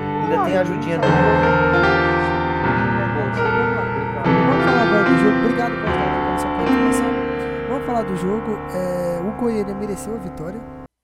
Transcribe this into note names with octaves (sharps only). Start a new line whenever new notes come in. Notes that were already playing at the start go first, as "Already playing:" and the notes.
Already playing: G2 D3 A4
E2 D3 C5
A#4
F4
G4
C2 A#2
A#4
A4
F2 C3 E3 A4
G4
F4
G4
F4
C4
D2 D3
A#3
C4